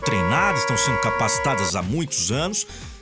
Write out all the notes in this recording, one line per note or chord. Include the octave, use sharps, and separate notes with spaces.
A#4 C#5 B5 C#6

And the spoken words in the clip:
treinadas, estão sendo capacitadas há muitos anos?